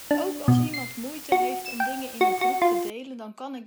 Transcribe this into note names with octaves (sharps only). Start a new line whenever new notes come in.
D4
B2
C7
F#4
E7
G5
F#4
F#4
F4